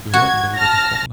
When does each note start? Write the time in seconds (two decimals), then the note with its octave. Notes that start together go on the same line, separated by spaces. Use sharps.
0.13 F#4 G#6
0.56 A5 F6 A#6